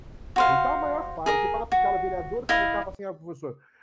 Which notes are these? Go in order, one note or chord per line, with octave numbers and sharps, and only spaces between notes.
F#4 C5 F5
G#4 A#4 D#6
F#4
E4 D#5 F5 D#6